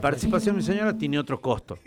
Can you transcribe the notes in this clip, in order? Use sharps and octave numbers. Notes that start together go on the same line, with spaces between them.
G#3 A3